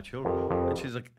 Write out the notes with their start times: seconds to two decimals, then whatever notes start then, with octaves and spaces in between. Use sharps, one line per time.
0.24 F2 G4 A#4
0.51 F2
0.63 G#4 C5